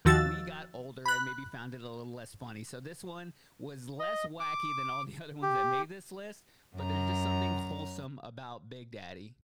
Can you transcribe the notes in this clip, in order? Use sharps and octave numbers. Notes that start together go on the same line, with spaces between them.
D#2 D#3 F3 F#4 E6 A6
B5 F#6
D#5
D6
G4
F#2 A#5